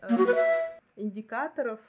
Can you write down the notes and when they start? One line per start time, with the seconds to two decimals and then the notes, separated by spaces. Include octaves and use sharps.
0.09 A#3
0.18 F#4
0.26 B4
0.35 E5